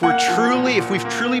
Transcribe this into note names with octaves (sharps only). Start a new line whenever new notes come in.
A#3 F#5
F3
A#2
A#2
A#3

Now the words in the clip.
we're truly, if we've truly